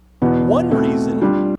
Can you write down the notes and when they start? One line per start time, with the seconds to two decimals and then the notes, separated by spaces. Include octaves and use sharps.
0.22 E2 B2 B3
0.71 B2 A3 C4 E4
1.21 G3 D4 F4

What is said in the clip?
One reason,